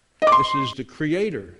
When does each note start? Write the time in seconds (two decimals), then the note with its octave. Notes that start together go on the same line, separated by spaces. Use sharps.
0.22 D#5
0.27 D6
0.32 C6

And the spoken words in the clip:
This is the Creator,